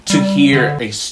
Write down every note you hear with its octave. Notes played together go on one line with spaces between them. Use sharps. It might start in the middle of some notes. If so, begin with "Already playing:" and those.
G3
D3